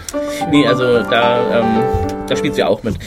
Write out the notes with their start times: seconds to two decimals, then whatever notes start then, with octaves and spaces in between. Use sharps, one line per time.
0.13 D4 D5
0.28 D5
0.41 D4 G5
0.54 C6
0.68 D4 D6
0.81 F6
0.95 G3 F6
1.08 D6
1.22 G3 A5
1.35 A4
1.49 G2
1.62 G4
1.76 G2 A4
2.03 D4
2.30 G2 A4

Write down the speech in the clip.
Nee, also da, ähm, da spielt sie auch mit.